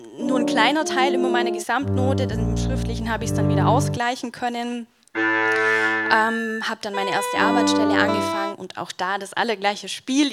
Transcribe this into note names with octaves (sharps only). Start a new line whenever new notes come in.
D#3 F#3 A#3 C#4 D4
G#3 A3 F4
G2
A#1
G2 D3
A2 A6
B4
G2 D4
E4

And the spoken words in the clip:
nur ein kleiner Teil immer meiner Gesamtnote. Im Schriftlichen habe ich es dann wieder ausgleichen können. Ähm, habe dann meine erste Arbeitsstelle angefangen und auch da das allergleiche Spiel.